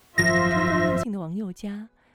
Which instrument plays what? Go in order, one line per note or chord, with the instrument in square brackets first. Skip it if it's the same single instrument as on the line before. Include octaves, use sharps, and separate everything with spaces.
[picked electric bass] G#1 F#2 F3 [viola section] F4 C5 E5 [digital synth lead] A#6